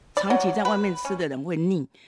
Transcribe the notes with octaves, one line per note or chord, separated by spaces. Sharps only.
D5
F#3
B4
C#4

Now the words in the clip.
长期在外面吃的人会腻，